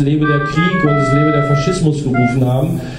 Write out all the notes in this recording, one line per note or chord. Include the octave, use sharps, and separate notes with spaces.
G4
G4
G#4
C#5
E5
F5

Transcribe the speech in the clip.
lebe der Krieg und es lebe der Faschismus gerufen haben,